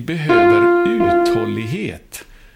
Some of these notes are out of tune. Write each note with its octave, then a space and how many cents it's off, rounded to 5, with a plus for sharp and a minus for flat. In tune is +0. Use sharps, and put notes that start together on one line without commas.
F4 -5
F4 -15